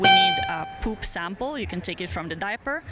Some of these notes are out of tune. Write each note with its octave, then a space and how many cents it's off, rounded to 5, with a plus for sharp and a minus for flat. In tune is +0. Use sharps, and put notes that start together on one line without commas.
G5 -15